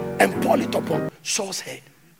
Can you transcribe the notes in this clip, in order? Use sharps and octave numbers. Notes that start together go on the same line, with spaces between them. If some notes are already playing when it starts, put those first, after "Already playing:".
Already playing: E2 C#3 F#3 A#3 D5
A2 F#3 B3
D#3 G3 C4 D#5